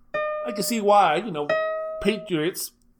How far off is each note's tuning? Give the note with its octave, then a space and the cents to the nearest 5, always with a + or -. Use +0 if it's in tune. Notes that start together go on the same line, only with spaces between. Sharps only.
D#5 -40
D#5 +35